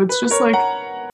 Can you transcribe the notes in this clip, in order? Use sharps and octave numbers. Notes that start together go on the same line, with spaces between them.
B4
A#4 C#5
F#5 A#5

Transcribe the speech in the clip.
it's just like